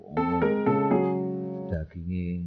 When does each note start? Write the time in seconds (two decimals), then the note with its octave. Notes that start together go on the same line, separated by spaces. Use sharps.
0.17 C4 A4
0.41 G#3 A#4
0.66 C#3 A4
0.91 F#3 G#4